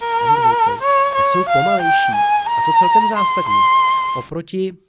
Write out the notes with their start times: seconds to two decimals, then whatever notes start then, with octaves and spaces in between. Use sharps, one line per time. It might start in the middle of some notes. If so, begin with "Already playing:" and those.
Already playing: A#4
0.82 C#5
1.15 C#5
1.49 F5
1.82 G5
2.15 G#5
2.49 A#5
3.16 C6
3.49 C6